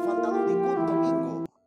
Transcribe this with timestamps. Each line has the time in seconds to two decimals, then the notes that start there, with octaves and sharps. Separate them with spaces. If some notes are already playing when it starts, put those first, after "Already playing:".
Already playing: A#3 E4 F4
0.17 A#3
0.32 G4
0.47 F3
0.77 E3 E4
1.06 C4